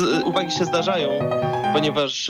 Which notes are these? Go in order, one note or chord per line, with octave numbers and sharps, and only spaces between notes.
C4 G5
G#5
D#3 G5
G5
B2 G#5
G5
G#3 F5
F5
B3 D5
D5
B2 D#5
D#5
B2 G5
G#5
G#3 G5
D#5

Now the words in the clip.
uwagi się zdarzają, ponieważ...